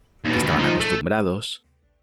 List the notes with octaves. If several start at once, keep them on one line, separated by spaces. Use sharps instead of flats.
D#2 B2
D2 B3
F3 D#4
A3